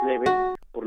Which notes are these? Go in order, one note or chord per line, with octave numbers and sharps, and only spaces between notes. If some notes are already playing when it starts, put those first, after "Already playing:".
Already playing: F#4 G#4
F#4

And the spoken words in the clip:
leves, por